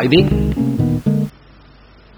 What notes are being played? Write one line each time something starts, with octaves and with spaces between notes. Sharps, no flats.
D#1 D3 G3
C2 D#3 G#3
C3 A3 A#3 C#4
D1 A#2 D#3 B3
D3 G#3 A#3